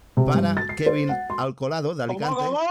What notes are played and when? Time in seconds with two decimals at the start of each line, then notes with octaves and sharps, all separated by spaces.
0.17 C3
0.34 G2
0.57 A6
0.69 C7
0.86 C5
1.09 F#5
1.30 C6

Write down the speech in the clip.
para Kevin Alcolado de Alicante?